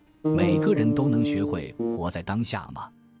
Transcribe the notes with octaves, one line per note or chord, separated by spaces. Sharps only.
D#3
F3
D#3
D3
A#2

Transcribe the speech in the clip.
每个人都能学会活在当下吗？